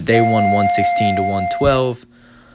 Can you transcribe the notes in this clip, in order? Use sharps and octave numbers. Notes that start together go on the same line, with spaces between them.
F5